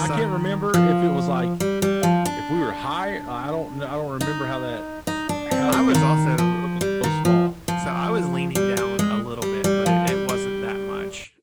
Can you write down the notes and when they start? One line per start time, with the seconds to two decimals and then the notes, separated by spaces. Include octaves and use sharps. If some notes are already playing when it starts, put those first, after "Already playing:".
Already playing: D#3
0.74 F3
1.60 G3
1.82 G3
2.03 F3
2.25 D4
4.21 D#4
5.07 D#4
5.29 D4
5.51 C4
5.72 C4
5.94 D#3
6.38 F3
6.81 G3
7.03 D#3
7.25 F3
7.68 F3
8.55 G3
8.77 G3
8.99 G#3
9.42 G3
9.64 G3
9.86 F3
10.07 G3
10.29 G3